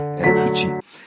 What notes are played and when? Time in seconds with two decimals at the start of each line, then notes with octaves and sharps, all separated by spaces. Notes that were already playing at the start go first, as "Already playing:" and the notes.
Already playing: D3
0.24 D3 F#3 A3 B6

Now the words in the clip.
e, için.